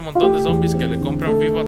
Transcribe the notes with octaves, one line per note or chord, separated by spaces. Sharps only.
F4
A3 G4
E2
C4
D3
A3 A4